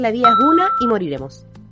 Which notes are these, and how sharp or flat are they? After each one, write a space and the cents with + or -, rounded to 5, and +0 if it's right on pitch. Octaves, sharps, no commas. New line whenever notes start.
E6 +20